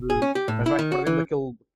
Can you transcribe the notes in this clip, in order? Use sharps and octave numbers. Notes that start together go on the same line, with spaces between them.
G#4
C#4
G4
A2
E4
D#3
F#4
E3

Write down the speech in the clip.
de. Mas vais perdendo aquele,